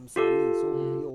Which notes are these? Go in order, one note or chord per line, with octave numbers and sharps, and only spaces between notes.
F4 G4 A4